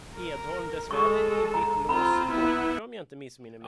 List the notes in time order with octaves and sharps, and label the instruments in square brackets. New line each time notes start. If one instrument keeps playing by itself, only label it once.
[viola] A#4
[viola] G#3 A4 [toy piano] C#6
[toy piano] A#5
[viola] C4 F4 [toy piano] A#5 B5
[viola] B3 E4